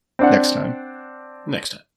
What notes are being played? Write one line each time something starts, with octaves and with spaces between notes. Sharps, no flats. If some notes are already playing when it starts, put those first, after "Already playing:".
C4 D4 F#5